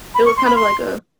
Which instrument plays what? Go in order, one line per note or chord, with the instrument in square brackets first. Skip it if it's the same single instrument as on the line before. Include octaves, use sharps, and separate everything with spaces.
[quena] B5
C#6
C6
B5
C6